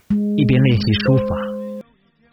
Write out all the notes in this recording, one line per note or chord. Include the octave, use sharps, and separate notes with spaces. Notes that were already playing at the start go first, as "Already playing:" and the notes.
G#3
C5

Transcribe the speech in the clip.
一边练习书法。